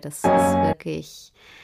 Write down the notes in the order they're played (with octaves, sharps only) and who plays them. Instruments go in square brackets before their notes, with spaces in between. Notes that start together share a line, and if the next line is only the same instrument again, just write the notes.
[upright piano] F#2 F#3 A#3 C#4 D#5 G#5